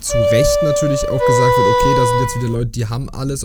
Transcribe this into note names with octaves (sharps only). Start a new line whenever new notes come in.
D5
B4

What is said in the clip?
zu Recht natürlich auch gesagt wird, okay, da sind jetzt wieder Leute, die haben alles,